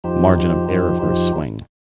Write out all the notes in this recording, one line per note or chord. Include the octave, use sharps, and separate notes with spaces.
F2 F3 D#4 G4 C5
F2 F3 D#4 G4 C5
F2 F3 D#4 G4 C5
F2 F3 D#4 G4 C5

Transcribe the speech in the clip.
margin of error for a swing